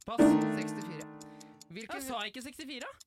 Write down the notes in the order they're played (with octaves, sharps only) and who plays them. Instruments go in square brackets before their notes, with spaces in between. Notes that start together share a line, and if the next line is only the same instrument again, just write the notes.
[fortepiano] D3 D#3 A3 D4